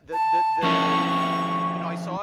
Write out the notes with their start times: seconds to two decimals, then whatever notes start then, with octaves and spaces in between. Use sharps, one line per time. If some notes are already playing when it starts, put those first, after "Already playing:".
0.13 A5
0.63 F3 C#4 E4 C#6